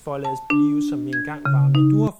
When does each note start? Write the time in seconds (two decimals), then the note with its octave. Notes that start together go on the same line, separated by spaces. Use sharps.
0.25 A5
0.50 D4
1.13 G#6
1.45 C#3
1.75 D#4